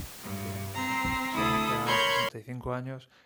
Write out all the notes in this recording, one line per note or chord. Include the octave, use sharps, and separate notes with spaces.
G2
C4 A#5
D2 E4 A4 D#6
A#4 C#5 B5 C6 G6 G#6